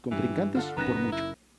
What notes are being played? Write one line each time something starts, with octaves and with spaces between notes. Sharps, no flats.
G2 E3 G3
D3 F4 A4
F#1 B3 C#4 D#4 A#5 F#6 A#6 E7
E4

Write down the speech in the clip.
contrincantes por mucho.